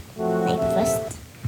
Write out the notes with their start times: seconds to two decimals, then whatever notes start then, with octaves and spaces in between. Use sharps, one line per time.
0.18 F3 F#3 A3 C4 F#4
0.57 A#1 C3 C4 A4 E5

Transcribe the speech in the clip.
Nej, først.